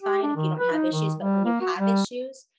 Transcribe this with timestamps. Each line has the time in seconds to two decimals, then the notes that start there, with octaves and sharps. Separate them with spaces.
0.02 G4
0.23 D4
0.36 D#3
0.58 B4
0.72 D#4
0.92 D#3
1.19 G3
1.45 A#3
1.61 F#4
1.77 G3